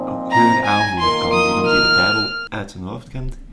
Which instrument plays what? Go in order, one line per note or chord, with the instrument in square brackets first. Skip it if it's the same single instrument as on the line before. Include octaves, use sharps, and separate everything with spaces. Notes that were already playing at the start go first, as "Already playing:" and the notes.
Already playing: [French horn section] A#2 F3 C4 D#4
[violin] A#5
G#5
[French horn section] D#3 A#3 F4 A#4 [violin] C6
[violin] D#6
F6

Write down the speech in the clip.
geheugen aanvoeren kan. Dus iemand die de Bijbel uit zijn hoofd kent,